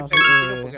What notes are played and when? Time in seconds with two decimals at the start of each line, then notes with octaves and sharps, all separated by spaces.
0.13 C#6
0.17 G#6
0.21 E6
0.24 F6